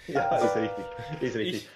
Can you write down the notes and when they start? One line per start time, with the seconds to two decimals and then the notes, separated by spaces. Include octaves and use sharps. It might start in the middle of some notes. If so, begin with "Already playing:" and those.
0.15 A#4 F5 G5 F6
0.41 B4 D5